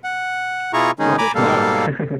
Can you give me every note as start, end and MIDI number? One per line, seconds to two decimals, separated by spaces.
0.04 0.72 78
0.73 0.91 47
0.73 0.91 64
0.73 0.91 65
0.73 0.91 68
0.73 0.91 82
0.73 0.91 85
0.99 1.16 51
0.99 1.16 56
0.99 1.16 61
0.99 1.16 63
0.99 1.16 68
1.18 1.32 80
1.18 1.32 82
1.18 1.32 83
1.18 1.32 86
1.35 1.86 44
1.35 1.86 47
1.35 1.86 55
1.35 1.86 58
1.35 1.86 69
1.35 1.86 77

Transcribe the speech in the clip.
Mach ich mal. Ja.